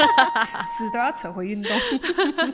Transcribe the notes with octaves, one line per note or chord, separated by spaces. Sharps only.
A#5